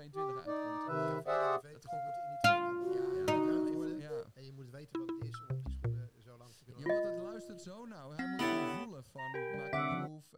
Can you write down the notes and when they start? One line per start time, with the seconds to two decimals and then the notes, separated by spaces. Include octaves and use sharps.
0.15 G4
0.47 D#4 D5
0.88 C3 D#3 B4 E5
1.27 G4 G#4 C5 D5 E5 F#5
1.88 F5
2.44 F4
2.82 F#4
3.28 D#4
4.09 A#4
4.95 E4
5.09 E4
5.22 A#2
5.34 E6
5.50 C3
5.66 C2
5.84 A#2
6.86 F4 D#5
8.19 C4 F#5
8.39 D3 B3 E4 G4 C#5 F#5 A5 F#7
9.18 A#5
9.34 G4 A#4 G5
9.54 G3
9.73 D3 C4 E5 F#5 D6
9.91 F3